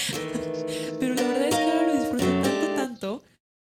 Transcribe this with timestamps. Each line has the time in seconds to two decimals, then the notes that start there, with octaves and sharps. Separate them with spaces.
0.13 D#3 E3 A3
1.17 B3 D4 A#4 B4 F#5
1.51 D#4 A#4 C#5 D#5 F5
2.19 F#2 C3 F#3 A3
2.44 G#3 A3 D4 G4